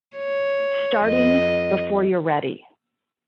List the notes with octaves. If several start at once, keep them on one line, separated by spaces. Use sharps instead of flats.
C#5
F2 D#5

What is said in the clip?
starting before you're ready.